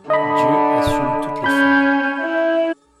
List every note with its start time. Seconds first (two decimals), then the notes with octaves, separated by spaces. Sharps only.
0.10 D3 D#5 B5
1.44 C#4 B5 G6
2.21 E4